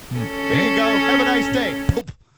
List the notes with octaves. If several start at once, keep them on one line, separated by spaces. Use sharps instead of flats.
C#4 A4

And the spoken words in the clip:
Hmm. Here you go. Have a nice day. Poop.